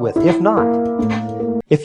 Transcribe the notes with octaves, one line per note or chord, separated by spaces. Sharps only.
E4
A#3
A2
A#3